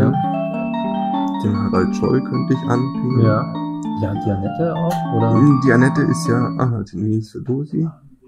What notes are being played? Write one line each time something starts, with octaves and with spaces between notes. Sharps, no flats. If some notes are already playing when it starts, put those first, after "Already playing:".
Already playing: E3 G3
G5
C#4
E5
A#3 E5
A#5
G3
G5
C#4 A5
A#5
A#3
C#6
G3 D6
D3 D6
E3 C#6
A#5
C#4
C#6
A3
C#6
E3 C#6
C#6
D4 A#5
A3 A5
F3 G5
D3 F5
E3 A5
G5
C#4 G5
A#5
A3 C#6
D6
E3 C#6
A#5
D3 D6
C#6
C#4 C#6
C#6